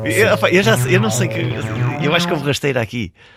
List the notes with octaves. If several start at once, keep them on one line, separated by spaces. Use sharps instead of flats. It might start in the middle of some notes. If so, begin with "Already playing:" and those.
Already playing: A2
B2
B2
B2
A2
B2
A2
B2
A2
A2
B2
D3
F3
F3